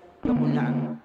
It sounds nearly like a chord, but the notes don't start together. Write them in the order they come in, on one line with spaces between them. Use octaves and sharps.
D4 B3 A#3 D3